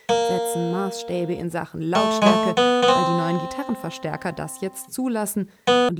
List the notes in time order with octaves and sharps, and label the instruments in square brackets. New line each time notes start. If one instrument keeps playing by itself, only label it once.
[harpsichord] A#3
A3
G#3
A3
B3
B3
C4
B3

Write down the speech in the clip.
setzen Maßstäbe in Sachen Lautstärke, weil die neuen Gitarrenverstärker das jetzt zulassen und